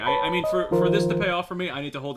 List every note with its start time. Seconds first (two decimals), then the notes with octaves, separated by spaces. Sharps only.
0.06 B4 C#5 A5 B5
0.44 D#5
0.71 D#3 F3 F4 A#4 C5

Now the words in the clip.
I, I mean, for, for this to pay off for me, I need to hold